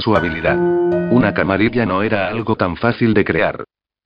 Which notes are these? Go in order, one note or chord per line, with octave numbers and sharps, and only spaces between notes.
F#6
F3
D#5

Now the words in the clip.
su habilidad. Una camarilla no era algo tan fácil de crear.